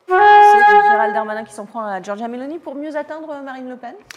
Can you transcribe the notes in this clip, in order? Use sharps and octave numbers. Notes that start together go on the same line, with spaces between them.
F#4
G#4